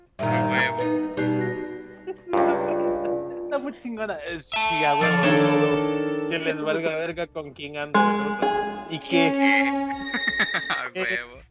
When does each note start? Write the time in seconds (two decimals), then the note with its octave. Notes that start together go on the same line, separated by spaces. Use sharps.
0.19 G2 A#2 D#3 E5 A#5
0.78 B3 D#4 B4
1.17 B2 G3 D#4 F#6 C7
1.39 F#4 A#6
2.33 C#2 G2 F4 D5
4.54 E5 A5
5.01 F3 A4 D5 F5
5.23 D#3 D4 A4 C#5
7.94 G#3
8.42 G#4
9.12 C#4
9.98 A#6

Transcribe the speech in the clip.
A huevo. está buena. Está muy chingona. Eh, Sí, a huevo, a huevo, a huevo. Que les valga verga con quién ando el uno. ¿Y qué? ¿Qué? A huevo.